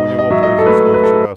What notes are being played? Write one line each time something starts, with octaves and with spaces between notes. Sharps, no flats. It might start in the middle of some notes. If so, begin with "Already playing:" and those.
Already playing: G#2 D#5
D#5
F#3 E5
D#5
A4
A3 B4
B4
A4